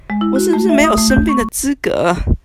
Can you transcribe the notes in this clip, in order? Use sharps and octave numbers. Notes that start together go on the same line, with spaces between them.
G#3
E4
F#4
A3
E5
D#6
A3
G6
C#6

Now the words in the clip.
我是不是没有生病的资格？